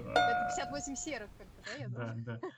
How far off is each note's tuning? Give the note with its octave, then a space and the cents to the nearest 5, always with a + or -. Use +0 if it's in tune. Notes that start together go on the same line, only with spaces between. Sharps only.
F5 +45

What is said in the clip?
Это 58 а, серых только, да, я Да, да.